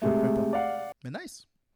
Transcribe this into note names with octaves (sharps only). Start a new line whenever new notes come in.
C3 G#3 A3
D5 F5 F#5